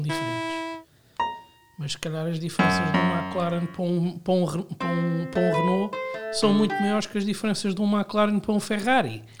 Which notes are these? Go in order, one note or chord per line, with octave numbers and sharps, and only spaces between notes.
E4
A#5
F#2
F#2
C4
A3
B4
C5
A3
D3
G4